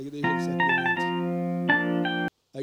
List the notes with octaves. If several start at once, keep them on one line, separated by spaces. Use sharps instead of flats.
F3 C4 F4 A#5
A#5
A5
G5
A5
F3 C4 F4 A#5
F3 A#3 D4 A5
G5